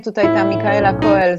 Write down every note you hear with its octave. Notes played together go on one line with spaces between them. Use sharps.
A2 E4
A2
C#4
B1
D#4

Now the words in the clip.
tutaj ta Mikaela Coel